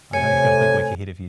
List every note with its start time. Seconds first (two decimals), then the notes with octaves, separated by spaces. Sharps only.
0.13 C3 A3 C#5 G#5